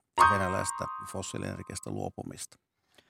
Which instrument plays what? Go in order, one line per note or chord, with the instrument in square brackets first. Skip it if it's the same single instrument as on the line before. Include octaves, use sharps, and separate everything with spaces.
[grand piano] A#5 C6 C#6 D#6 G6